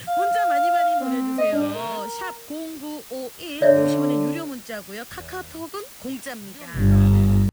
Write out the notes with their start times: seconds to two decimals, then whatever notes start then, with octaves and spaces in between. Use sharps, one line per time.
0.08 F5
1.01 C4
1.38 D#5
1.52 D4
1.75 A#4
3.62 D3 C#5 D5 E5
6.74 G1